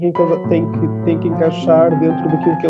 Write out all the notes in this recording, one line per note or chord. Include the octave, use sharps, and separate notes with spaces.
F#3 B5
A2
A2
F#3
F3
C3
C3 G#5
G5
F3
G#5
A5
F3 G#5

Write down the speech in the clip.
que, tem, que, tem que encaixar dentro daquilo que é